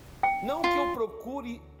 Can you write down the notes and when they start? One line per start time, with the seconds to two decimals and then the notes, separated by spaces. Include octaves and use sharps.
0.23 G5
0.64 F4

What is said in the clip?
Não que eu procure